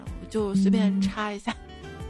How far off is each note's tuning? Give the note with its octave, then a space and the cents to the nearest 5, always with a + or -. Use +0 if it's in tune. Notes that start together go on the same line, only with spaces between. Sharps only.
G3 -20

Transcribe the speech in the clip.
我就随便插一下。